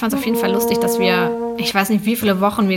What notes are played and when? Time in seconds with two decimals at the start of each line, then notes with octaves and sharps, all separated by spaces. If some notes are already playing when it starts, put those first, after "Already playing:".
0.09 C#4
0.21 B3
0.28 A#3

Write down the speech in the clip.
fand es auf jeden Fall lustig, dass wir, ich weiß nicht, wie viele Wochen wir